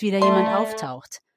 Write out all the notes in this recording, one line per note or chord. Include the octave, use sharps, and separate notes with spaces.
A3 D5 C6